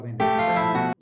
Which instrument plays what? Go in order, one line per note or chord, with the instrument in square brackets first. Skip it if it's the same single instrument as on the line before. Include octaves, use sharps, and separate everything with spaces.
[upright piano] A3 [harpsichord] G4
[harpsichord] F4
[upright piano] F3
[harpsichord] E4
[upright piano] B2 [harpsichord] F#4